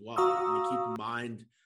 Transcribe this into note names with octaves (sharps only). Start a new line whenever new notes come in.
F#4 F5 A#5 C#6 D#6 E6